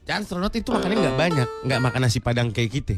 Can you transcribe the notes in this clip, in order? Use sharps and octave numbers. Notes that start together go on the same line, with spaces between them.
C2
C3
A4
A#4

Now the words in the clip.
Astronot itu makannya nggak banyak, nggak makan nasi padang kayak kita.